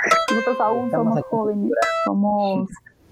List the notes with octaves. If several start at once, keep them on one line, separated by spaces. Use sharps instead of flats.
E5
C5
E5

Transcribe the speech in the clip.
Nosotros aún somos jóvenes, somos...